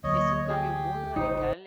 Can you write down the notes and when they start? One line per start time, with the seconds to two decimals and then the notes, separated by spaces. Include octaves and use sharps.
0.04 D2 F#3 A#3 C#5 D#5
0.50 G4 G#4
1.16 G#1 C#3 D#4 C5